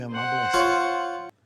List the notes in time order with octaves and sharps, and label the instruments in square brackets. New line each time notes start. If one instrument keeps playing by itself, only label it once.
[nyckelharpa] C5 F#5
[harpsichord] F4 C#5